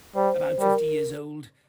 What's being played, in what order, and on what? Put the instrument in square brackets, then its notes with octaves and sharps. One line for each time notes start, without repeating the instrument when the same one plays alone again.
[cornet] G3 [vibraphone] C5
[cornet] G3 [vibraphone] A#4